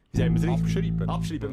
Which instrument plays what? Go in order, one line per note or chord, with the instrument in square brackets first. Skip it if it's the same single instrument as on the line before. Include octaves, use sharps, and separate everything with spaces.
[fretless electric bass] A1